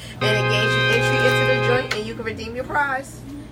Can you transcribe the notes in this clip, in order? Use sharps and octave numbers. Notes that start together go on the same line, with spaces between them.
B2 G#4 C5 G5 D#6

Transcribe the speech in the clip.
and it gains you entry into the joint, and you can redeem your prize.